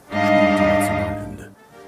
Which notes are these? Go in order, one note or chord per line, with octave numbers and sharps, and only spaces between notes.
G#2 G3 D4 D#4 D#5 F5